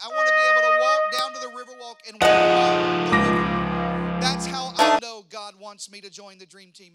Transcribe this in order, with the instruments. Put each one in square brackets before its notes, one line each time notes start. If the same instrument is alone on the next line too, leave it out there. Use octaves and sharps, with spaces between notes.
[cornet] D#5
[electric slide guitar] F3 D#4 [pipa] G#3 F#5 [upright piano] D#5
[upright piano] C#2 D6 A#6
[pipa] A3 D4 D#4